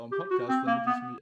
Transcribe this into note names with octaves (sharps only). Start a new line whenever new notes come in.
G4
F#4
C4
A#3
B3